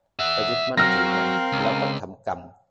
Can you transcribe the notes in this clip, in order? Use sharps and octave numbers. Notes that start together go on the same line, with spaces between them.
E5 F#5
F#3 C4 A#4 F5 F6 A#6
C#2